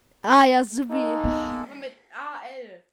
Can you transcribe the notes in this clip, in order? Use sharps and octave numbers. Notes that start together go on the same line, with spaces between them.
G#3 A#3 D#4 A4
B3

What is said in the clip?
Ah, ja, Subi. Aber mit A, L.